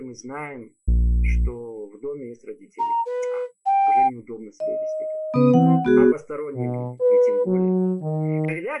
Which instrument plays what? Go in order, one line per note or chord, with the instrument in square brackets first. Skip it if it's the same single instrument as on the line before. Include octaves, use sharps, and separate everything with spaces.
[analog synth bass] A#1
[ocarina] A#5
B4
G5
[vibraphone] D#5
[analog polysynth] C#3 D#6 [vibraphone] B3 B4
[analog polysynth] E3 C4 [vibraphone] F#5
[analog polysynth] C#2 [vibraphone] B3 F#4 G#4
[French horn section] B2
B4
F#3
D#3